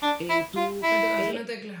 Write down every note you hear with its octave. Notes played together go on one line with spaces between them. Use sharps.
D4
E4
F4
E4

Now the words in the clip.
eh, tú Me Eh, una tecla.